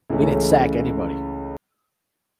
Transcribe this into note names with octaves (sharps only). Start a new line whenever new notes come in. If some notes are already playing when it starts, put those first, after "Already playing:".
C#2 C#3 E3 A3 C#4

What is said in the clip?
We didn't sack anybody.